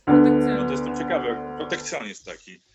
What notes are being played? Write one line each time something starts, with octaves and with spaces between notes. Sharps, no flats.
D2 D3 B3